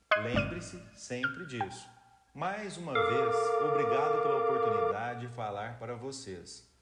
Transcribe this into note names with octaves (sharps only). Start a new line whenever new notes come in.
D#5 C6 F#6 G#6 C7 D#7
G1 A2 D5 F6 D#7
F6 G6
G5
A4 A#4 F5 D6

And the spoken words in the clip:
Lembre-se sempre disso. Mais uma vez, obrigado pela oportunidade de falar para vocês.